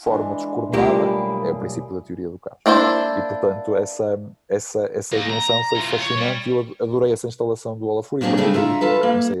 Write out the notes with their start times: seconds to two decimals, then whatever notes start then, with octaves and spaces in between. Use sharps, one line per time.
0.06 E3 G#3 D4
0.73 B1 G3 A3 A#3 F4 G4 G#4
2.66 A#3 D4 E4 C5
5.12 A#3 D#5
5.30 A#5
5.75 E3 F4
6.00 C#5
6.17 G3
8.21 A#2 F#3 A#3 C4 D4 G#4
8.37 C#3 G#3 A3 C4 D4
8.53 D3 F4 E5 A#5
8.81 F4 A4 B4
9.03 A#3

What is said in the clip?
forma descoordenada é o princípio da teoria do caos. E portanto essa, essa, essa junção foi fascinante e eu adorei essa instalação do Olafur e a partir daí comecei